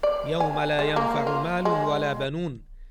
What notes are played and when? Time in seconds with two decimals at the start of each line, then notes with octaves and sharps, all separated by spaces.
0.03 D5
0.40 G#5
0.79 G#3
0.96 A#3
1.27 F4
1.65 G#3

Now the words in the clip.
يوم لا ينفع مال ولا بنون